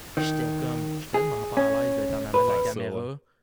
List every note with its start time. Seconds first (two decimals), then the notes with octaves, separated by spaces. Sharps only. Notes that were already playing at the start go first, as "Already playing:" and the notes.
0.17 D#3
1.14 G#4
1.57 C#4
2.34 B4